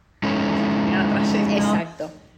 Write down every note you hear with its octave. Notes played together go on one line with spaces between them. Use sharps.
G#3 C#4 D#4 E4 A4 C#5